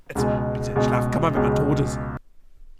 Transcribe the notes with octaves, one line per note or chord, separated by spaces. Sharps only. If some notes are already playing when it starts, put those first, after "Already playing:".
C#2 B2 G#3
C#2 B2 G#3
C#2 B2 G#3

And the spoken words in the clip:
Also bitte, schlafen kann man, wenn man tot ist.